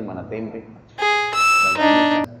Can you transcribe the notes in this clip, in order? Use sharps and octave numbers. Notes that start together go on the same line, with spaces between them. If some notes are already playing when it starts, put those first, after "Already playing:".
G#4
E6
D4 D#4